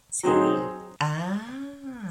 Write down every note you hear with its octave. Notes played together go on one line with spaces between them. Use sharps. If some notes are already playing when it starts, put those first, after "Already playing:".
F#3 C4 D#4 G#4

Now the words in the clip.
Sí, Ah.